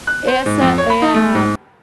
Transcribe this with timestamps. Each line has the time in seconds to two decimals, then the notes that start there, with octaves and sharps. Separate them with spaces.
0.07 F#6
0.27 C5
0.46 G#2
0.61 F2
0.78 C#5
0.90 B5
1.02 D#4
1.14 A3
1.35 G#2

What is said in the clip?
Essa é a